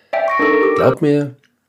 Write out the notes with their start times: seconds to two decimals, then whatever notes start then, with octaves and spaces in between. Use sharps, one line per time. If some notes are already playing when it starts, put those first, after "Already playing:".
0.13 D5 E5 G5
0.28 C#6 A#6 D7
0.39 D4 D#4 A4 A#4
0.62 G4 D6
0.79 A#4 C5 E6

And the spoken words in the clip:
Glaub mir,